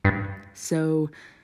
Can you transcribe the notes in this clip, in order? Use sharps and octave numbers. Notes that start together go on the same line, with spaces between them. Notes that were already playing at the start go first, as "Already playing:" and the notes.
G2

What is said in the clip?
So,